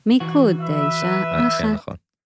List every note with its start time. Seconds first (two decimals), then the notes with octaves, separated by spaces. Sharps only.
0.20 E3 F#4
0.60 B4 E5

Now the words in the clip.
מיקוד תשע, אה, אחת, כן, נכון.